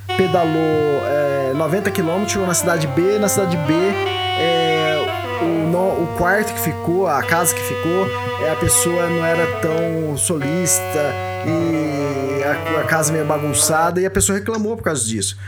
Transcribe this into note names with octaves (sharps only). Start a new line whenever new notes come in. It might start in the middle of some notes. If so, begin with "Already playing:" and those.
F#4
F4
E4
F4
G4
F4
E4
F4
E4
D4
C#4
C4
D4
D#4
F4
G4
F#4
E4
F4
B3
A#3
G3
G#3
A#3
B3
B3
A3
A3
F#3
D#3
D3
D3
C#3
D3
C#3
D3
D3
E3
E3
D#3
D#3
D3
D#3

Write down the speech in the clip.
pedalou é, 90 km, chegou na cidade B, na cidade B, é, o, no, o quarto que ficou, a casa que ficou, é, a pessoa não era tão solista e a, a, casa meio bagunçada e a pessoa reclamou por causa disso.